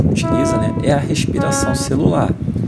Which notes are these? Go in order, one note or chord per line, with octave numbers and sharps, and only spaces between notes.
E4
C#4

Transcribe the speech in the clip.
utiliza né, é a respiração celular.